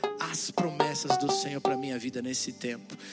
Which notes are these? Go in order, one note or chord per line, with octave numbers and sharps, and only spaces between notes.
G#4
F3
A#4
F#4
G4
G4